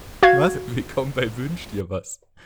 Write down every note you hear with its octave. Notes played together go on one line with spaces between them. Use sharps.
F#4 F5 G#6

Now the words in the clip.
Was? Willkommen bei Wünsch dir was.